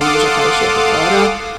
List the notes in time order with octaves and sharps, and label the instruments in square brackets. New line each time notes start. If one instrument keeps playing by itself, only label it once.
[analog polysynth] A4 F5 F#5 C6 D6 D#6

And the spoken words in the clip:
a Józsefvárosiakat arra,